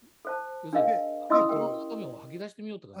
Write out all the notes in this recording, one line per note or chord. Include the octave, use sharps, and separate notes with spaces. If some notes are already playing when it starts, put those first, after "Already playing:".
A4 C5 A5
D4 G#4 A#4 D#5 F5
C#4 E4 D#5 C6 D#6 E6
G4 A#4 G5